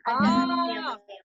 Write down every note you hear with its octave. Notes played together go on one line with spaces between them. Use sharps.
G#3
B3
C4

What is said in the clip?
I've done an.